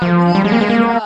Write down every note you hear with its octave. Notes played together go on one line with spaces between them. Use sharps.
F3
G3
G#3
A#3
G#3
A#3